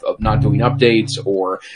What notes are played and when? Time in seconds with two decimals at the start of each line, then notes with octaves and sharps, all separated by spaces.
0.22 A2 C#3